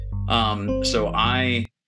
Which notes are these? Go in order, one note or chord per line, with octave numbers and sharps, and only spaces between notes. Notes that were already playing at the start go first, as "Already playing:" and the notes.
Already playing: G1
G2
G2
G1 C4 C5
E3
G2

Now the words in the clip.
Um, so I,